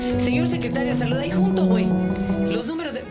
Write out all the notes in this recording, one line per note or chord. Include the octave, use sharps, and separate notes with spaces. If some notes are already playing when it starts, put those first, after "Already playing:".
Already playing: B3
G2
B2
E3
E3 B3
D3
D3 E3
F#3
F#3 G3
A3
E3
G3
E3 G3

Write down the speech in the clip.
Señor secretario de salud, ahí junto, güey. Los números de.